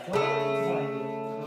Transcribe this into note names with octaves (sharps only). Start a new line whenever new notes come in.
C#3 A3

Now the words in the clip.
claro que tu vai. Eu